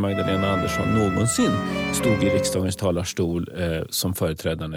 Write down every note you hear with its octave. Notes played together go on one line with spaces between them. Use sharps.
D#2 D3 F3 E5
D2 C#3 F#3 D#5
D5
C5